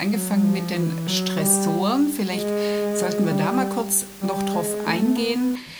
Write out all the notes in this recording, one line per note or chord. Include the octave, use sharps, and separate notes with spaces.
F#3
F3
E3
F#3
G3
G#3
G3
G3
G#3
A3
B3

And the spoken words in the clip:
angefangen mit den Stressoren. Vielleicht sollten wir da mal kurz noch drauf eingehen,